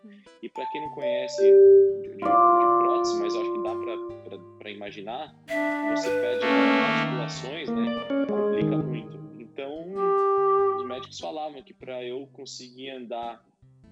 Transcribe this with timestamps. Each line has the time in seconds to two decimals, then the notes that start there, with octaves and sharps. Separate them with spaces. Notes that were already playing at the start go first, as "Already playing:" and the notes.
0.56 A5
1.02 D5
1.38 G4
2.22 F4 D5
5.49 D4 E5
6.03 B4
6.41 A3 A#3 C#4
6.82 D#3
7.68 A#3
7.87 D5
8.10 C#4
8.29 G#3
8.61 D#3
9.91 G4